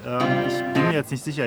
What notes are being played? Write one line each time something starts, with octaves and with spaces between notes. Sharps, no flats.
C3 G3 C4 F4
A#2 F3 G#3 C4